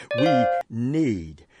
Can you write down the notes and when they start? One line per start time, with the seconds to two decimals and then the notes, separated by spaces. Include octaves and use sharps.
0.11 D5
0.18 C5
0.26 F5